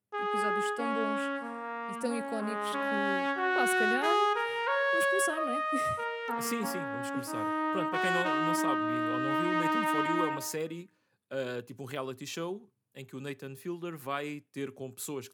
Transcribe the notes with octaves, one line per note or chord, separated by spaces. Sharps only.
G#4
C#4
A#3
C#4
G#3
C#4
F#4
G#4
A#4
C#5
D#5
A#4
A#3
C#4
D#4
F#4
D#4
D#4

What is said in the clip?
episódios tão bons e tão icónicos que, pá, se calhar, vamos começar, não é? Sim, sim, vamos começar. Pronto, para quem não, não sabe ou não viu, Nathan For You é uma série, ah, tipo um reality show, em que o Nathan Fielder vai ter com pessoas que